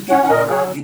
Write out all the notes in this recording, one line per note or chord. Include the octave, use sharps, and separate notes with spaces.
C#4 C#5 F#5
F#5
A#2 A#4 D#5
F#3 G#4 C#5